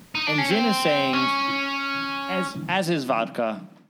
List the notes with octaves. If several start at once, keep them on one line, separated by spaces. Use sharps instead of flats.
D#4
D4
C#4
C4
C#4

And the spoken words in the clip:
And gin is saying, as as is vodka,